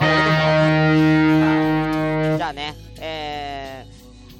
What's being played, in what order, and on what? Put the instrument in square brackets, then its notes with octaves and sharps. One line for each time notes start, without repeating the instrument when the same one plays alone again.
[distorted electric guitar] D#3 D#5